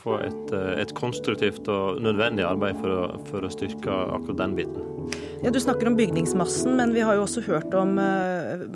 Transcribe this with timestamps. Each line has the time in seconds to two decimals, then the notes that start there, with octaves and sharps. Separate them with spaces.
0.10 G4
0.21 D2 A4
0.45 D3
0.68 D2
0.90 D3
1.12 D2 B4
1.35 D2
1.58 D2
1.81 D3
2.03 D2 A4
2.25 D2
2.48 D2
2.71 D2
2.93 D2
3.16 D3
3.39 D2
3.61 D2
3.84 E2 G4
4.07 E2
4.29 E2
4.37 E4
4.49 D3 F#4
4.62 G4
4.74 D3 A4
4.97 E2
5.20 D3
5.42 E2
5.65 D3 B4
5.88 D3
5.96 A4
6.10 E2
6.26 F#4
6.34 D3
6.56 E2 E4
6.79 E2
7.01 D3
7.23 E2
7.47 E3 D4
7.56 E4
7.64 D4
7.69 E3
7.74 E4
7.83 D4
7.92 E3 E4
8.02 D4